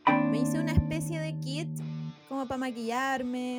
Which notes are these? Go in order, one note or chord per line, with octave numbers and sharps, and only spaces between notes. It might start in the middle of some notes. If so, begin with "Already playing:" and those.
D#2 A3 C4 D4 G5 B5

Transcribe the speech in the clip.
me hice una especie de kit como para maquillarme.